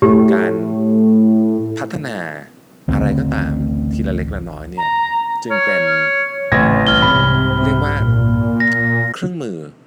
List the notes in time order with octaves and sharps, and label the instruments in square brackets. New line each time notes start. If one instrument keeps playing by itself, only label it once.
[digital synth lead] A2 [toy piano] G4
[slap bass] A1 D2 C#3 C4
[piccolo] A#5
[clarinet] C#5 [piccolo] F6
[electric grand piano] A1 G#6 A#6 [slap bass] A2 C#3 C4 [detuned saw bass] E3
[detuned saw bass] C2 [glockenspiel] F6 G7
[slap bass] C2 G#2 G3 [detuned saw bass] C3 [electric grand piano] B5
[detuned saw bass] A#2
[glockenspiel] A#6